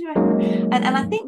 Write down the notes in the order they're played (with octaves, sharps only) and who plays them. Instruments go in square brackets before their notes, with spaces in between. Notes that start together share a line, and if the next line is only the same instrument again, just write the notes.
[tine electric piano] F#3 G#3 A#3 C#4 D#4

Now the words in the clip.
you reckon? And, and I think